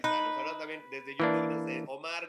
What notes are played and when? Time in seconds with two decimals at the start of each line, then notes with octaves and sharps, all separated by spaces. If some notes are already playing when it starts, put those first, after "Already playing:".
0.04 D#4 B4
1.20 E3 A#3 D4